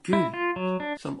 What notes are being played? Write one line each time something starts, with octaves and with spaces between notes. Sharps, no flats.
E4
F4
F#3
D4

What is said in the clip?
Gud som